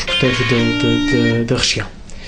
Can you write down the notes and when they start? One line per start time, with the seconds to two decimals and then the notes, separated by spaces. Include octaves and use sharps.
0.08 F4 C5
0.25 F4 C#5 A#6
0.59 D4 A#4